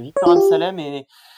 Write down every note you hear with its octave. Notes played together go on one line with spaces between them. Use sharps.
C#5
F4
G4